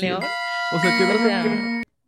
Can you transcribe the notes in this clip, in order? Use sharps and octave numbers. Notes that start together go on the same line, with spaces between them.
F5 B5 C7
A#3 A#6 C#7